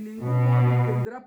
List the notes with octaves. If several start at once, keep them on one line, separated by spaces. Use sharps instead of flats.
B2